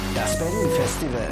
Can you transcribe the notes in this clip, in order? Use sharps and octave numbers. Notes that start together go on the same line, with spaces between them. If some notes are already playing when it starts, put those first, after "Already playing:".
Already playing: G2 D3 G3
D#5
G2 E3 G3 C4 B4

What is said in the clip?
das Berlin Festival.